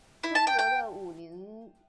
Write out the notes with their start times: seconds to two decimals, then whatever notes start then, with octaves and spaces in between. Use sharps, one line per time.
0.24 E4
0.35 A5
0.47 G5
0.59 G5